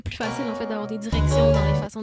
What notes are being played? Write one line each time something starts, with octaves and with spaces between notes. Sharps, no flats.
B2 A#3 C#4
D2 G#3 B4
C#4 G#4 C#5
G3 B3